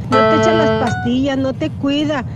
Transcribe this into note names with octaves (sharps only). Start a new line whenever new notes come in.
A3 E5
F#5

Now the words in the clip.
no te echa las pastillas, no te cuida.